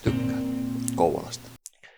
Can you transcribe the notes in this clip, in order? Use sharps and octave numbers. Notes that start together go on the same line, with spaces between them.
A#2 C4